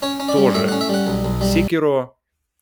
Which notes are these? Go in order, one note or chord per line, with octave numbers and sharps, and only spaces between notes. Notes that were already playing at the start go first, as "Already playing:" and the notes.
C#4 C#5
C#4
D5
G3
A2 E5
F#5
C#4
E5
G3 F#5
B1
B1
G3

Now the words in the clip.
тоже. Sekiro